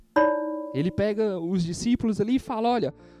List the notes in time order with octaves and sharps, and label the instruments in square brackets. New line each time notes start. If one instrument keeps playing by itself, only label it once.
[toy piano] D#4 E4 C#5 D5 B5